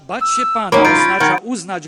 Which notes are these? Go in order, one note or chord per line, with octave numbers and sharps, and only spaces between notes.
E6
G#2 F#3 A#3 C#4 B5
C#4 F4 G6 D7
B5 A6
D#3 A#4 F#5 G#6